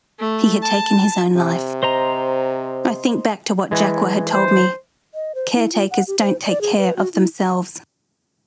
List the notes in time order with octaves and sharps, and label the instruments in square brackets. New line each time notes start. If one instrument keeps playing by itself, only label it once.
[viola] A3
A5
[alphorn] C3
[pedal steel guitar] C5 D#5 A#5
[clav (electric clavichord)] E3 G#3
[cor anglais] C5
[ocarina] D#5
C5
E4
F4
F#5
G4
C5
D5
G#4
B4
F#4
E4